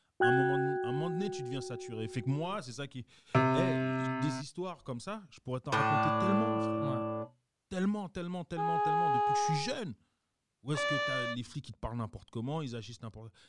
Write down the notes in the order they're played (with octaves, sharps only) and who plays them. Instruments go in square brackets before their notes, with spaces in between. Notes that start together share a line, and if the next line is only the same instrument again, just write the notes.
[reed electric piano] F#4 G5 F#6 G#6
[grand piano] C3
[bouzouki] A2 D4
[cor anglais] G#4
[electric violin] D5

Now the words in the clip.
à un moment, un moment donné, tu deviens saturé. Fait que moi, c'est ça qui. Eh, des histoires comme ça, je pourrais t'en raconter tellement, frère Ouais. tellement, tellement, tellement, tellement depuis que je suis jeune. Où est-ce que t'as les flics qui te parlent n'importe comment, ils agissent n'importe